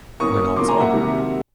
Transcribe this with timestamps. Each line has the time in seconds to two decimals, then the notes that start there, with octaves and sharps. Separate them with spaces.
0.20 B2 F#3 A#3 C#4 C#6 D#6
0.56 A#2 F#3 A#3 C6 D6
0.68 G#5 A#5
0.80 E5 F#5
0.93 C3 D#3 G3